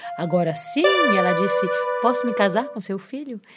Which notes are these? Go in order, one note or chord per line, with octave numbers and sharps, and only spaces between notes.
F5
B4 D5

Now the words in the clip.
agora sim, ela disse, posso me casar com seu filho?